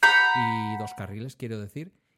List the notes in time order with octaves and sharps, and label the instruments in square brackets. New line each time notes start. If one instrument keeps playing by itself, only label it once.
[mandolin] F#5 A#5 B5 G6